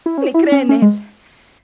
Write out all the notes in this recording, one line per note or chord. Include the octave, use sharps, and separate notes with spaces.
E4
C#4
E4
C#4
C#4
G#3